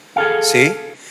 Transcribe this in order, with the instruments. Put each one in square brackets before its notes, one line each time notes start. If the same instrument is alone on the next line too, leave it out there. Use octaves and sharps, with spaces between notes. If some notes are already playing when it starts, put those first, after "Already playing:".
[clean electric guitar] G#4 A4 F5